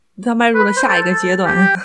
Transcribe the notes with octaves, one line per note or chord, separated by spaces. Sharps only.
B4
C5
A4
A4
G4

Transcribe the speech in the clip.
他迈入了下一个阶段。